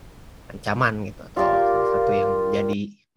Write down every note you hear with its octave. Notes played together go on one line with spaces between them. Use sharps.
F4 G4 A#4 D5